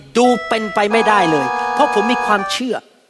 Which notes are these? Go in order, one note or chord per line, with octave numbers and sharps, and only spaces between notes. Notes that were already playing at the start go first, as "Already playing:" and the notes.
E5
A#3 B3 G#5
D5 G5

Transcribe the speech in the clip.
ดูเป็นไปไม่ได้เลย เพราะผมมีความเชื่อ